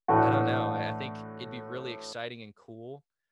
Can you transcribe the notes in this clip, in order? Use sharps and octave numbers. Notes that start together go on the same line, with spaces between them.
A2 E3 A3 D4 F#4